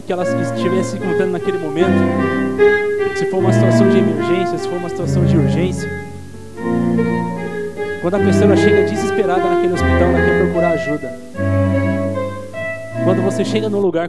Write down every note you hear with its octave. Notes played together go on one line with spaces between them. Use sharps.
A#2 G#3 C#4 F4 C#5
C5
G#4
G4
G2 E3 G3 C4 F4
G4
G#4
G4
A#2 G#3 E4 F4
G4
F4
G4
F2 C#3 G3
G#4
G#4
A#2 F3 C4 F4 A#4
A#4
G#4
G#4
G2 E3 G#3 E4 G4
G#4
G4
F4
E2 C3 F3 C4 G4
G#4
E5
G2 G3 C#4 E4 C#5
C#5
C5
E5
A#2 G#3 C4 E4 E5